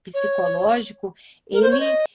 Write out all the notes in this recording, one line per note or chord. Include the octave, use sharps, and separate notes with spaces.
C#5
A#4
C5
C#5
D#5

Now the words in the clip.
psicológico, ele,